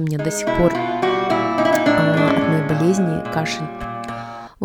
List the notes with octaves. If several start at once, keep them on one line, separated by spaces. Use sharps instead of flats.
G#3 D#4
B2 E4
B2 F4
G3 F#4
A#2 E4
A#2 D#4
E4
D#4
A2 D4
G#3 D4
C#4
A2
A#2
G#3
A#2
G3
A#2
A#2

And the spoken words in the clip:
меня до сих пор от моей болезни кашель. В